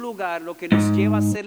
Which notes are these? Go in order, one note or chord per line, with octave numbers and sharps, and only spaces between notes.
G#2